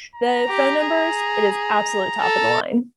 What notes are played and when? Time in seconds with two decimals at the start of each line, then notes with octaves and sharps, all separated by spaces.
0.15 A#5
0.49 G4
0.84 G#4
1.52 A#5
2.21 A4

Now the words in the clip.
the phone numbers. It is absolute top of the line.